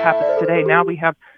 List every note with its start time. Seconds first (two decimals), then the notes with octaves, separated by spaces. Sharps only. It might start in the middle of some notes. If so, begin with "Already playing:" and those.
Already playing: A2 A3 E4
0.22 D5
0.29 C5
0.37 A4
0.45 C5
0.55 A4
0.66 G4